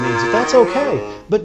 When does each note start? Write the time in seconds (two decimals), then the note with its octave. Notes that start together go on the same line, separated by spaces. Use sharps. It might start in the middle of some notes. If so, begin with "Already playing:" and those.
Already playing: A#2
0.39 D#3
0.53 F3
0.67 F#3
0.82 G#2
0.96 G#2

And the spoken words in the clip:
needs it. That's okay. But